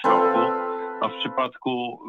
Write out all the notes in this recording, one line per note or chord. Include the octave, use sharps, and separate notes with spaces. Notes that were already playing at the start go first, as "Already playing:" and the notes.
C4 A4 B4 F5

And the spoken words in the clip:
roku a w przypadku